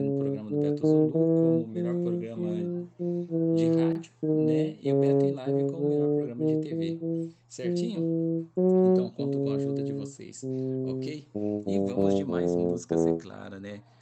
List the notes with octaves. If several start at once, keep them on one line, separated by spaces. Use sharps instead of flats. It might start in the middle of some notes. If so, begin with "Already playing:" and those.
Already playing: C#3
D3
D#3
E3
F3
F3
F3
E3
D#3
C#3
C#3
D3
D#3
E3
E3
F3
E3
F#3
C#3
C3
G#2
G2
G2
F2
E2